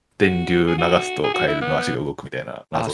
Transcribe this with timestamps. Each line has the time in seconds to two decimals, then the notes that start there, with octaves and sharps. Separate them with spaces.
0.21 F#4
0.67 G#4
0.78 F#4
1.24 G#4
1.34 F#4
1.48 E4
1.61 B3